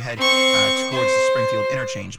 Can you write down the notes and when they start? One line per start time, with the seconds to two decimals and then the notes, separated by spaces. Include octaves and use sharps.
0.17 C4 C#6
0.92 C5